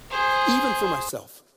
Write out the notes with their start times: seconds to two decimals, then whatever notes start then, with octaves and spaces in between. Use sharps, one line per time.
0.10 G#4 C5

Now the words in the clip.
even for myself.